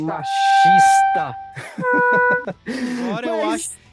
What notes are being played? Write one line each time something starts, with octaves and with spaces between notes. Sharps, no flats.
G5
B4